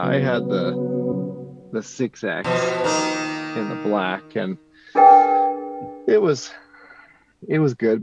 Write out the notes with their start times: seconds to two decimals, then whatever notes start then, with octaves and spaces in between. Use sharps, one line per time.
0.03 C#3 F#3 B3
2.44 B2 F3
2.84 D#3 A#3 D#4
4.95 D4 G#4 A#4 B4 D#5 G5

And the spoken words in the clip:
I had the the 6X in the black and it was it was good,